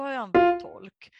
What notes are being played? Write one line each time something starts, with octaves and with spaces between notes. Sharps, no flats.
F4